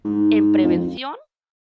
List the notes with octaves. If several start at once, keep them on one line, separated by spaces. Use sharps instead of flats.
G#2
F2